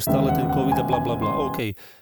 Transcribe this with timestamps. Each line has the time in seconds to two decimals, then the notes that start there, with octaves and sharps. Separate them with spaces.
0.07 E1 D#2 C#3 G#3 E5
0.29 F#5
0.49 F#5
0.72 G#5
0.93 G#5
1.22 C6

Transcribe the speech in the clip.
stále ten COVID a bla bla bla. OK,